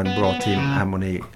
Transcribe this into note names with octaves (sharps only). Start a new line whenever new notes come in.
B3
B3
B3
C#3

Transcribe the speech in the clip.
en bra teamharmoni